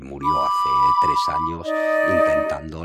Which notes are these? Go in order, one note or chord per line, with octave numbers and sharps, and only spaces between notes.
B5 D6
D#4 D5 D#5